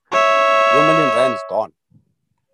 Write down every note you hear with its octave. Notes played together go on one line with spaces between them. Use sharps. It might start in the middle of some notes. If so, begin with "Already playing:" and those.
C#5 E5